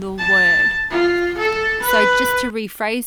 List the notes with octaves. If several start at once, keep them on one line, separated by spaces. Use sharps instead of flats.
A5
F4
A4
B4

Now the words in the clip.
the Word. So, just to rephrase